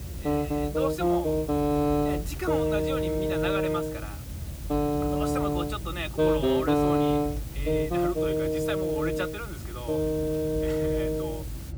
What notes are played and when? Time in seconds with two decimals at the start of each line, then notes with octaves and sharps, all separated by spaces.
0.25 D3
0.50 D3
0.74 D#3
1.00 F3
1.24 D#3
1.48 D3
2.48 D#3
4.70 D3
6.18 D#3
6.43 C3
6.67 D3
7.66 D#3
7.91 F3
8.16 D#3
9.89 D#3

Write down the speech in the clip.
えどうしても、ね、時間同じようにみんな流れますから、どうしてもこうちょっとね、心が折れそうに、え、なるというか、実際もう折れちゃってるんですけど、え、っと、